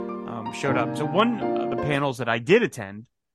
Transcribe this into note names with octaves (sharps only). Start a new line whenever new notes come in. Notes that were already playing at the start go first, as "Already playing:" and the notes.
Already playing: G3 A#3 F4 C6
D6
A#5
C3 D#3 A#3 D4 G#5
G5
F3 A#3 D4 F4 F5
C5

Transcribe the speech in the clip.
um, showed up. So one of the panels that I did attend